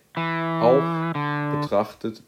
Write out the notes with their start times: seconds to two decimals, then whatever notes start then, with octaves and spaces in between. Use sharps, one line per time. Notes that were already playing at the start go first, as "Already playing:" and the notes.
0.17 E3
1.15 D3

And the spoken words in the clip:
auch betrachtet